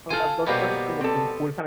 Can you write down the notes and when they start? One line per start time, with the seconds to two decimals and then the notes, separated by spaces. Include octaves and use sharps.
0.10 F4 A4 C5 F5 G#5
0.47 B2 G3 A#3 B3 G4 C5
1.01 C4 A4